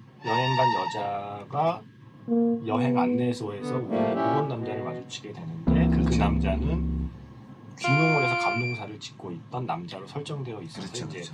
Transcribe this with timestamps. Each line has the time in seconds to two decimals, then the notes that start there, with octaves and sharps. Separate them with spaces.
0.23 A5 A#5
2.28 A#3
2.70 B3
3.58 D3 B3
3.89 F3 G3 A3 A#3
4.14 A#2 C#4 E4 G4 E5
4.55 B2
5.67 C#2 E3 A#3 C4
7.84 F4 D7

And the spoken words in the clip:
여행 간 여자가 여행 안내소에서 우연히 일본 남자를 마주치게 되는데 그 그렇죠. 남자는 귀농을 해서 감농사를 짓고 있던 남자로 설정되어 있어서 그렇죠, 이제 그렇죠.